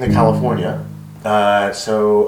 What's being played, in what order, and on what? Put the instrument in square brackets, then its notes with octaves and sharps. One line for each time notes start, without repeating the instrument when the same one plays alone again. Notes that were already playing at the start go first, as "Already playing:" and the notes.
[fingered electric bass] G#2 D#3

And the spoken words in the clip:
to California, uh, so